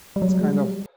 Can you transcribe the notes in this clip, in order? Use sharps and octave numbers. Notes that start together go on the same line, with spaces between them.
G3
F#3
G#3
G3